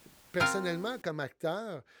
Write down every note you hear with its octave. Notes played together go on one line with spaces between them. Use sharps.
C4 F4 A#4 F5